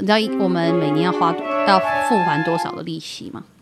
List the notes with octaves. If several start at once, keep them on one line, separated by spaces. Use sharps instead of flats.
C4 G4
C#4 F4 G#4
D4 F#4
D4 C#5 E5
G#5 A5
F4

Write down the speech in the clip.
你知道我们每年要花要付还多少的利息吗？